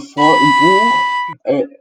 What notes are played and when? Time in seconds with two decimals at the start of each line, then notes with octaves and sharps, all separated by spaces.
0.19 B5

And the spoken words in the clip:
vor im Buch, äh,